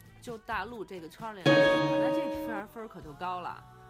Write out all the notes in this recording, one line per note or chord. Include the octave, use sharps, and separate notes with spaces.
D#4 C#5 G#5